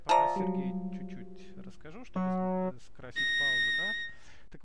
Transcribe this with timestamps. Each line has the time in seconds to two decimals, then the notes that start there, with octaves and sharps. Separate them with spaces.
0.09 F3 D5 E5 A5 A#5
0.36 F#3 G3
2.16 F#3 C#5
3.17 A#6